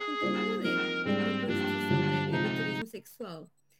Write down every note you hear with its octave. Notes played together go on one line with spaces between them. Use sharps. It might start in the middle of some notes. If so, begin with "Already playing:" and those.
Already playing: G#4
G3 A#3 D4 F4 C5
F3 C4 D#4 A#4
G#2 G3 C4 D4 G#4 D5
G2 F3 A#3 D4
G2 D3 F3
C3 F3 G#3 D#4